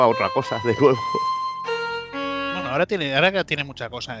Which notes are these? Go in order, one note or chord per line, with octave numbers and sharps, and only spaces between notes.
C5
B5
C6
A#4
C#4